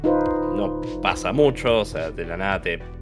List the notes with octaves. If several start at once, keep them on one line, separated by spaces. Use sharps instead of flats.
D#4 F4 B4 C5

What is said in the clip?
no pasa mucho, o sea, de la nada te